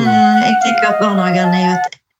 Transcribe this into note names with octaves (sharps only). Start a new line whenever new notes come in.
F#5
F#5
F5
D#5
F5
A5
F#5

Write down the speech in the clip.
Uh, jeg tenker at barnehagene er jo et